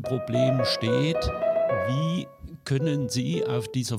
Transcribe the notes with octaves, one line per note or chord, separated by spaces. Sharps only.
D#5
E5
D#5
C#5
B4
D#5
D#5
E5
E5
C#5
B4
A4